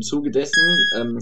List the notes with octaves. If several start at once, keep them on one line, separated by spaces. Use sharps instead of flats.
G#6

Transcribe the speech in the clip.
Zuge dessen ähm,